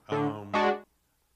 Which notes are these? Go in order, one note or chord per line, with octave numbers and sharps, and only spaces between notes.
D3
G#3 D4 F#4